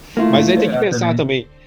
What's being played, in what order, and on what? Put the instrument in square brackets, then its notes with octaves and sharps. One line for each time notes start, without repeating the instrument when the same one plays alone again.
[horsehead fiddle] A3 [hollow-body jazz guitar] A#3 E4 F4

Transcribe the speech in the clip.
Mas É, aí tem que lá pensar também.